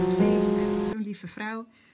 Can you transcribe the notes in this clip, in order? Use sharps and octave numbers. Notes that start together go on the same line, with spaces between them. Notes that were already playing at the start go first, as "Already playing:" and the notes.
Already playing: F3 F#3
G#3